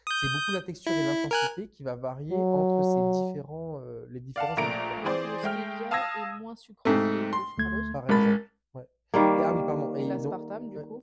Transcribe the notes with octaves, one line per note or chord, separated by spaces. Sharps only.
D#6 G6
E4
A#4 G#5 F#6
F#3
D5 F5 F#5 A5
A#1 A3 A#3 D5 A#5 D7
E3 C4 G#4 C5 D5
G#3 A3 G5 F6
F5 A5 D#6 E6 G#6 A#6
G#2 C3 A3
C6
D2 A3 G#6
A1 G#3 A#4 B5 A6
D#3 G3 A#3